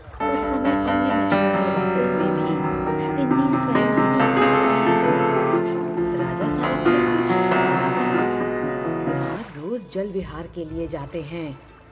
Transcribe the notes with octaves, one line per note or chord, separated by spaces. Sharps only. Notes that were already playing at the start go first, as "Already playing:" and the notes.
G2 A4
G2
G2
G2
G2
G3
F#2
F#3
B3
D#3
F#3
F#2
D#3 A#4
D#3
C3
C3
G#3
C3
C#2 A4
G#4
C#2
A4
A3
A4
F3 A4
B4
C#3
A4
A3
G4
F3 F4
D2
F3
F3
D3
D2
B2 F4
B2
F#3
C2
F#3
B2
F4
G#3 F#4
G#3
C#3
E3
C#3